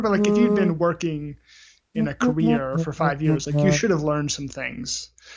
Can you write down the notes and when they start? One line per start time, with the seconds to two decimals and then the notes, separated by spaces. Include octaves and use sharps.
0.14 G#3
1.95 A3
2.21 B3
2.40 A3
2.47 A#3
2.73 E3
2.98 E3
3.25 D#3
3.51 D3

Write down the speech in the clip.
But like if you'd been working in a career for five years, like you should have learned some things